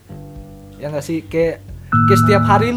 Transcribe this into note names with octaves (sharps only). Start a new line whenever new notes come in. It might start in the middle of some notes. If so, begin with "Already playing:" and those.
A2 D#3 A#3 E6 F#6